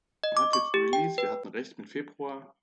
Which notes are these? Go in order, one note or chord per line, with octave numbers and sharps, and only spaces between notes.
D#5
D6
C#6
G4
G5
B4